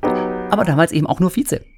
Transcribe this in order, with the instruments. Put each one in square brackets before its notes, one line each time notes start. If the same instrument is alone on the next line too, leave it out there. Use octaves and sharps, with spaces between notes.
[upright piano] F#3 B3 D#4 G4